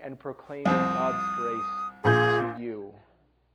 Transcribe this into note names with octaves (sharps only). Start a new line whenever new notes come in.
C2 F2 C4 D#6
A#1 A#2 G#4 G6